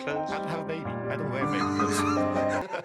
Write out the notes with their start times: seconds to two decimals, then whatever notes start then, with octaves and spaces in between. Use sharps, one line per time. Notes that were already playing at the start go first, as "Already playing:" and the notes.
Already playing: C4
0.10 D#4
0.16 G5
0.28 G3
0.48 D#4
0.66 G3
0.85 A#2
1.03 G3
1.23 G3
1.41 D3 D6
1.61 G2 D#6
1.79 G#3 D#6
1.98 G2 D6
2.17 C4 D#5
2.36 C4 D#5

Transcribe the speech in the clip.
clothes? I don't have a baby. I don't wear baby clothes.